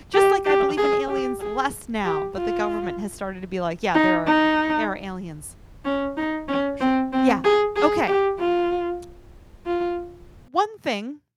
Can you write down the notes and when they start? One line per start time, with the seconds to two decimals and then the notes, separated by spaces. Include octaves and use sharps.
0.14 G4
0.45 G4
0.78 G#4
1.09 G4
1.41 G#4
2.04 G4
2.36 F4
3.95 D#4
4.26 D#4
5.85 C#4
6.17 D#4
6.48 C#4
6.80 C4
7.13 C4
7.44 G#4
7.76 G#4
8.08 G4
8.39 F4
9.66 F4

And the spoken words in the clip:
Just Yeah. like I believe in aliens less now that the government has started to be like, yeah, there are there are aliens. For sure. Yeah. Okay. One thing